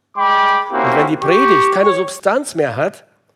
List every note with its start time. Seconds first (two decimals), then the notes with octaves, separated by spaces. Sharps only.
0.17 G#3 G5 B5 D6
0.72 A#3 C4 C#4 E4 F#4 G4
1.22 G4 C#6
1.79 C#5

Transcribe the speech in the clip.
Und wenn die Predigt keine Substanz mehr hat,